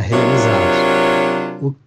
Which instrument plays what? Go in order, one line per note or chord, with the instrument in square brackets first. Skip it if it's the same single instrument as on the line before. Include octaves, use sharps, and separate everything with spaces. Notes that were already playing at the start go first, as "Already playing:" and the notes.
[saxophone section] C3 F#3 D4 F4 A#4 C#5